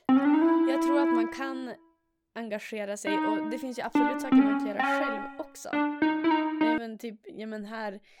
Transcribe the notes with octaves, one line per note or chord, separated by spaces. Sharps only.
C4
C#4
D4
D#4
E4
D#4
D4
C4
C#4
C4
C#4
D4
D#4
E4
D#4
D#4